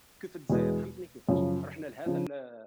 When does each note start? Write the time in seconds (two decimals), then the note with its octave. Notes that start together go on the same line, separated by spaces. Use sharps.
0.50 E2 B2 G#3 B3
1.29 F#2 C#3 F3
2.06 C#3 F3